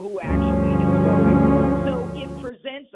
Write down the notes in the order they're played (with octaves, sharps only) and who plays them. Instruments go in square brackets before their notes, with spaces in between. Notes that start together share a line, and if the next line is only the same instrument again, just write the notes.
[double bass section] D2 G2 F3 C#4